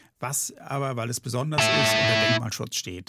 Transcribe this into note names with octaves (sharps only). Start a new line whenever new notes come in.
A2 E4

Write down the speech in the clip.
was aber, weil es besonders ist, unter Denkmalschutz steht.